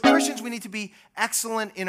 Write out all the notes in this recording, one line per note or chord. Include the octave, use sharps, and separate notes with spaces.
B3 C#4 G#4 D#5 F5 F#5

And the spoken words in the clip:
Christians, we need to be excellent in